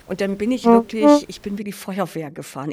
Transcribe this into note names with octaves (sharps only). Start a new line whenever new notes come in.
A#3
D4